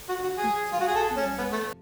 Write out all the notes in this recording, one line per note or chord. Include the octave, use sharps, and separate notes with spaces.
F#4
F#4
G#4
F4
F#4
G#4
A4
C#4
B3
A3